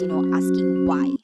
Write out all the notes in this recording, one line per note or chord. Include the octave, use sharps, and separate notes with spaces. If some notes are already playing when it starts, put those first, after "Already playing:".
Already playing: F#3 F#4 C5
C#4
F#3
F#4
C5
C#4
C4